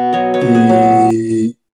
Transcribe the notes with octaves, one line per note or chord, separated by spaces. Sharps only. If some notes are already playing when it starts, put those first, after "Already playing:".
Already playing: B2 B3
F#3 C#5 D#5
B4 C#5
B2
F#4 G#4
F#3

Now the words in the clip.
y,